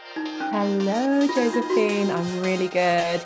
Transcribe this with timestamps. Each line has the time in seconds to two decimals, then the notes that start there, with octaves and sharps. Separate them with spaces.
0.16 D#4
0.40 C#4
1.29 F4
1.37 D#4
1.54 F4
1.70 F#4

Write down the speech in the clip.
Hello, Josephine. I'm really good.